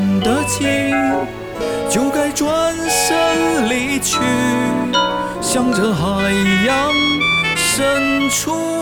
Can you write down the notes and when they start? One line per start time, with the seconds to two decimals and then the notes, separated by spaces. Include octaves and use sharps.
0.21 F#4 A#4 F#5 F#7 G7
0.37 B5 E7
0.63 C#5 E5 G#6 B6 D#7
0.92 E5 G5 E6 F#6 G#6 C7
1.09 G4 G#4 C#5 F#5 A#5 F#6
1.61 C#4 A#4 D#5
2.86 A#4 F#5 G#5
4.13 A3 D4 E4 E6
4.93 D#4 B4 C#5 B5 F6
5.34 D#2 A2 F4
5.72 F6
6.19 B4
6.45 F#4
6.68 B4
6.89 C#6
7.20 D6
7.44 A4
7.56 F4
7.80 A#4
7.95 E5
8.20 C#6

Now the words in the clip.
的鲸，就该转身离去，向着海洋深处